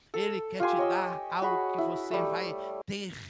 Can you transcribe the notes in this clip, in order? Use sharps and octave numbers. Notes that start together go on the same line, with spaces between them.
A4
F4 G4 G#5 C6
C#5 D#5 E6
F#4 G#4 B5
E4
G3 A3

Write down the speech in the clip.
Ele quer te dar algo que você vai ter.